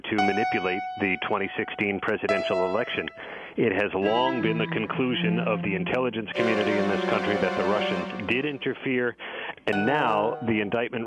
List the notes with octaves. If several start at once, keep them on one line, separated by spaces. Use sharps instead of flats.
F#5
E5
E4
E3
F3
F#3 G3 F4 F#4 C5 D5
D#3 F#5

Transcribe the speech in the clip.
to manipulate the 2016 presidential election. It has long been the conclusion of the intelligence community in this country that the Russians did interfere, and now the indictment